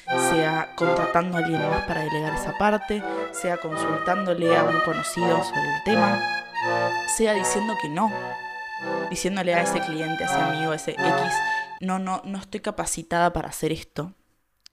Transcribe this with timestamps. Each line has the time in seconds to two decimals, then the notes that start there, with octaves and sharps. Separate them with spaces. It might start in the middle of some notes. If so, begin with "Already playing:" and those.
0.07 C3 F3 G5
0.80 C3 F3 F5
0.98 D#5
1.34 F#5
1.53 B2 G3 G5
1.72 G#5
1.89 A5
2.07 A#5
2.25 B2 G3 A5
2.44 A5
2.53 A#5
2.62 A5
2.80 G5
2.98 A2 E3 G3 F#5
3.16 E5
3.34 F5
3.53 E5
3.71 A2 E3 G3 D#5
4.43 A#2 D5
4.48 F#3
4.67 D#5
4.91 E5
5.16 A#2 F#3 A#5
5.52 A5
5.88 A#2 F3 G#5
6.54 A#5
6.61 A#2 F3 A5
7.33 B2 F#3 A#5
8.06 B2 F#3 A5
8.79 C3 E3 G3
9.51 C3 E3 G3 G#5
9.76 G5
10.00 G5
10.24 C#3 F#3
10.97 C#3 F#3 A5
11.23 G#5
11.34 A5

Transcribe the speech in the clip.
sea contratando a alguien más para delegar esa parte, sea consultándole a un conocido sobre el tema, sea diciendo que no, diciéndole a ese cliente, a ese amigo, a ese X, no, no, no estoy capacitada para hacer esto.